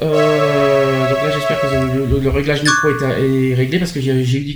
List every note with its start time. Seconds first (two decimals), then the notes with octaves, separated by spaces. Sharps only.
0.12 C#5 E5
2.65 C#6 D6 F#6 G#6 A6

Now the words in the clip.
Euh, Donc là, j'espère que le, réglage micro est, est réglé parce que j'ai eu